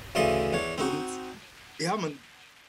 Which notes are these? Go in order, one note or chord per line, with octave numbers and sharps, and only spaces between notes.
D2 C#3 E3 D5 D#5 C6
E2 D4 C#5
C4 D#4 F#4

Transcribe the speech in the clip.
Und ja, man